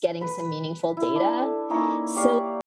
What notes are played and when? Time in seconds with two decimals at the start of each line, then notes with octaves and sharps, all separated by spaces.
0.21 B4 B5
0.97 E4
1.16 D4
1.40 A4
1.70 A#3 C#4 D#4 E4
2.16 G4 C#5 D5 F5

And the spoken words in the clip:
getting some meaningful data. So,